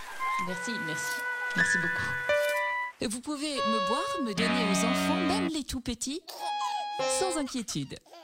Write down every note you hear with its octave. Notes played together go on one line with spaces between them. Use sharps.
C6
B4
G#6 A6
D5
B5
C#5
F#2 D#5
G#5
C4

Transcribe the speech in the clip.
Merci, merci, merci beaucoup. Vous pouvez me boire, me donner aux enfants, même les tout petits, sans inquiétude.